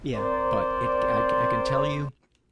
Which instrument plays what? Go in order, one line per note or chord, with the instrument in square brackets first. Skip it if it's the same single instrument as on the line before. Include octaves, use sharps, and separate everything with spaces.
[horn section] C4 A#4 C5 D5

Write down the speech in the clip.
Yeah. But it, I, I can tell you,